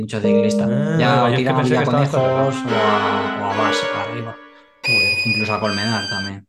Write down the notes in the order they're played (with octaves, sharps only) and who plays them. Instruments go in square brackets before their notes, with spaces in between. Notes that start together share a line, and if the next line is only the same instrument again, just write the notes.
[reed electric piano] G#3 A#4 D5
[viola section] C4
G#3 C4 A4 A#4 E5 F#5
D4 A#4 B4 C#5
[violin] D#7
G6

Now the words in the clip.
muchos ciclistas. Ah, ya o tiran a Villaconejos o a, o a Vas arriba, Muy bien. incluso a Colmenar también.